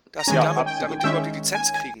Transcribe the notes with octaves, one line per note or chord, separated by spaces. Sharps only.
A#5
D#3 G#3 C#4 G#5
G5
G5
D#3 G#3 C#4 E5
G#5
G#5